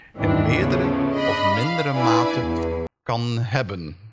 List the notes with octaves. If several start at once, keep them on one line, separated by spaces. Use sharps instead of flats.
D#2 G#2 D#3 E3 C4 D4
C#3 F3 A3 B3
D4 D#5 B5
F5
D4 E4 B4 D5 G#5 B5
E2